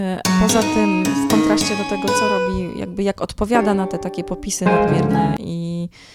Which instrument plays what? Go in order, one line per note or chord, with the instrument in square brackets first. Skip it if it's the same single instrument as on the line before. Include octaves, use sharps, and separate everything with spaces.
[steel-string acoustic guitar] F#3
B2
D#4
C#3
D#3
C#4
B4
[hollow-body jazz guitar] D4 G4 C#5
[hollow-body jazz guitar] F3 A#4 F5 [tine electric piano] G#3 C5 G#5
[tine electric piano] C#2 D3 [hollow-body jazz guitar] G#2 F3 G3
[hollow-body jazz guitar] C#4 G#5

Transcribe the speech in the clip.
a poza tym w kontraście do tego, co robi, jakby jak odpowiada na te takie popisy nadmierne i